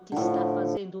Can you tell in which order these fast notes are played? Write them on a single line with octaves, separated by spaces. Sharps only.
D3 A2 F3